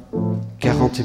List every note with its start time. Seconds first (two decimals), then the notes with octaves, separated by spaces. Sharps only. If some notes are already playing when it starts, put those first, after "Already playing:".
0.13 A2 F3 A3
0.64 D2 D3 A3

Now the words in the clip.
40